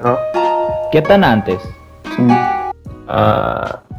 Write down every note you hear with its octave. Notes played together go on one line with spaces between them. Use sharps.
D#5
F4 D#5 A5 A#5
C#5 G5
C#5
D#4 E4
F#4 G4 F#5 G#5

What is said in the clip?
¿no? ¿Qué tan antes? Sí. Ah,